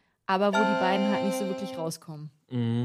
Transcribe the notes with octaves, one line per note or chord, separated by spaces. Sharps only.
C4 E5 A5 F6